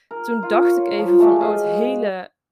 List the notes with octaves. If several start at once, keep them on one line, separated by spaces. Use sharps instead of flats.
A#4
F4
C#5
F3
G#3 A3 F#4 G4
G#4 B4 D#5 F5